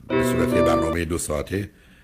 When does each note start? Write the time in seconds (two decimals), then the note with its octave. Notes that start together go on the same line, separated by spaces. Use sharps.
0.10 B2 E4 G4 C5
0.52 E4 D5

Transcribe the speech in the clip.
به صورت یه برنامه دو ساعته